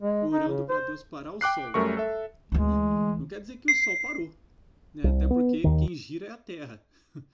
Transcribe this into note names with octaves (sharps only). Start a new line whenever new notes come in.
G#3
D#4
C#3
C5
G5 D6 F#6 C7
F#2 G3 A3 A#4 C#6
A4 E5
D2 E3 G#3
C7
C2
B3
D#2 D#3